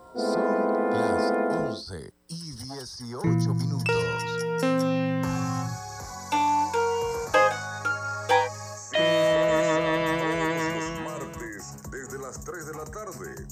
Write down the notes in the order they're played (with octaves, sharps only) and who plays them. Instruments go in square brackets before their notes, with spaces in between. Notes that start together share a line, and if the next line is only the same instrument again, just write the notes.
[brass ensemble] G#3 A3 B3 C4 E4 F4
[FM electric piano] A#2 E3
[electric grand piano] A#4 E7
C4
[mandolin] D4
A#4
G#4 C5 D#5
F#5
F6
B4 G5 G#5 A#5
[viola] E3 [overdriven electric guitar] D#5